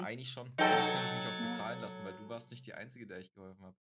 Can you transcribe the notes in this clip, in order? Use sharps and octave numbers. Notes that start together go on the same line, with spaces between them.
F#3 D#4 A4 G5 A#5